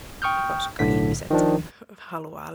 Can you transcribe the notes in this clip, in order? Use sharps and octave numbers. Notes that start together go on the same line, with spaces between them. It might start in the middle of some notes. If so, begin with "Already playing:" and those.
G5 C#6 D#6 F6 G6
B1 A2 D3 B6
D#3 F3 D4